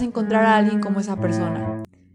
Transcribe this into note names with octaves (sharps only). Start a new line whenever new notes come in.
G#3
A2